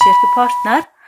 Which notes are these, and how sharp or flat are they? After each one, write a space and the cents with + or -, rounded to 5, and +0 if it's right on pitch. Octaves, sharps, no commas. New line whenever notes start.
B5 -10